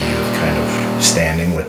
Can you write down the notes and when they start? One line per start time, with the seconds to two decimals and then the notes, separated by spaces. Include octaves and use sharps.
0.01 A#2 G3